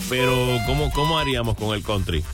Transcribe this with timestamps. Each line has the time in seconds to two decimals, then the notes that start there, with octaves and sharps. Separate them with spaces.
0.18 B4
0.49 F5
0.94 B5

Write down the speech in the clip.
Pero, ¿cómo, cómo haríamos con el country?